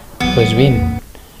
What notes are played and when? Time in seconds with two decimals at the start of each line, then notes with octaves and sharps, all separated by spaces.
0.20 E3 F#3 B3
0.71 A#1 F2